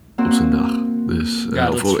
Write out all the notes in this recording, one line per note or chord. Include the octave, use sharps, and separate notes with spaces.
A#3 C4 F#4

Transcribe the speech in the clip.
op zo'n dag. Dus, eh, of